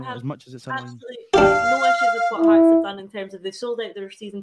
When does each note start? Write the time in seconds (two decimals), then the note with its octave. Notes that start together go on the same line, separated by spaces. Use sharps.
1.34 D4 G4 F5
2.37 E4